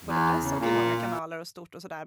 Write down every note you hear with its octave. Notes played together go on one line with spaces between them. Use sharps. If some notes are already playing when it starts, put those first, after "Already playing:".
E2
C#3
A#2